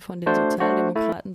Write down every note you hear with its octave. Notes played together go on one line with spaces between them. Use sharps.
A3 D4 F#4 C5
A3 D4 F#4 C5
A3 E4